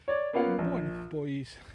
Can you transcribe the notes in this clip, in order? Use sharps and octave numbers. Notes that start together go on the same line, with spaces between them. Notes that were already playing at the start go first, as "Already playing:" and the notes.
C#5 D5
A#3 B3 C#4 F4 F5 F#5
A#1